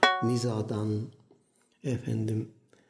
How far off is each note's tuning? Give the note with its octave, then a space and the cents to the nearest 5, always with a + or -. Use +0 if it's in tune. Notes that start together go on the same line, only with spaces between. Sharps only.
F#4 +0 C#5 -5